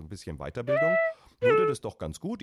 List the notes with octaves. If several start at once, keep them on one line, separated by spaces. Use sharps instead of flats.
D5
E5
B4
A4